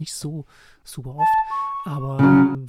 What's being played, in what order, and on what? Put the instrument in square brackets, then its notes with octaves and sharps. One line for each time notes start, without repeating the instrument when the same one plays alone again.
[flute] A5
C#6
[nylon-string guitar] C#3 F#3 [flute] F6